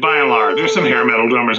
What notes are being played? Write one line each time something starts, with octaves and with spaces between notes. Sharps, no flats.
A4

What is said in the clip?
by and large. There's some hair metal drummers,